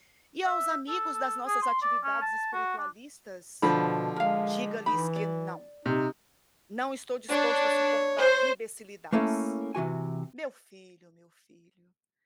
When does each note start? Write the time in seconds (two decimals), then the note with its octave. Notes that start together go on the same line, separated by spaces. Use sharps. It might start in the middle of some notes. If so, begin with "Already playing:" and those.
0.45 E5
0.88 A4
1.13 A4
1.47 G#4
1.62 C6
1.82 D5
2.03 C#4
2.22 A5
2.53 F#4
2.78 D4
3.62 B2 D3 F3 C5 B5
4.16 G#3 A#4 F5
4.86 E3 D#4 B5
5.16 D5
5.86 C3 D#4
7.31 D4 C#5
8.18 C5
9.12 A3 A#3 C#4 E4 A4
9.75 C3 E3 F#4 G#5